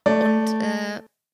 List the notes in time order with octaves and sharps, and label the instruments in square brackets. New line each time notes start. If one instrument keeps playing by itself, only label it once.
[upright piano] A3 D5